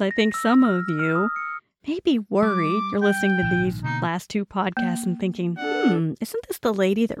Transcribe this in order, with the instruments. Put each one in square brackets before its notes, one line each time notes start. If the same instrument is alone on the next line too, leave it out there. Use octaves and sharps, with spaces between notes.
[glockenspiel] A#6
E6
F6
F6
D#6
C#7
[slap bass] G3 [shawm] D6
[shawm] G5
[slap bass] A#1 G#2 D#3
[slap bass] B2 D3 A#3 [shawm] D#4
[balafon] A#3
[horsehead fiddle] D4 A4 [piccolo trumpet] F#5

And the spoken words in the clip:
I think some of you may be worried. You're listening to these last two podcasts and thinking, hmm, isn't this the lady that